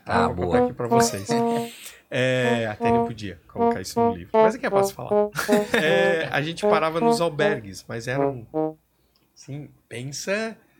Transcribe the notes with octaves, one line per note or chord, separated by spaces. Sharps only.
A#3
B3
A#3
A#3
A#3
A#3
A#3
A#3
A3
G3
G#3
G#3
G3
G#3
A#3
G#3
C#3
D#3